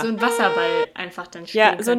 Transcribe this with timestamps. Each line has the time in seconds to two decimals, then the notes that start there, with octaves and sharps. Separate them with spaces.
0.19 A#4